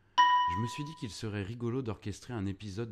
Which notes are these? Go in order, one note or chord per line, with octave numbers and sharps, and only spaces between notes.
B5 A#6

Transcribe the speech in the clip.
je me suis dit qu'il serait rigolo d'orchestrer un épisode